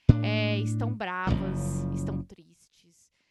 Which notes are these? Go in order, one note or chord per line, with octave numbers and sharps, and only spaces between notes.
A2 D4
F#1 D#2 C#3 F3